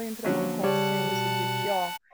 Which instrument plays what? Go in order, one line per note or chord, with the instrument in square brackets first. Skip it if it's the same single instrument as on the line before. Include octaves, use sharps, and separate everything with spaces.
[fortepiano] D3 F#3 C#4 [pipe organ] F3 A#3
[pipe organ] C#3 [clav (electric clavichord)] G3 [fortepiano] C#5 [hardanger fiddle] F#5 A5
[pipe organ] B2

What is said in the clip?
entra num consenso de que, ó,